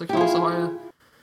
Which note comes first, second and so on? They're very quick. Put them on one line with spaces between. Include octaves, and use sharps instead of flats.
G4 E4 F4 G#4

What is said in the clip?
Och Kruse har ju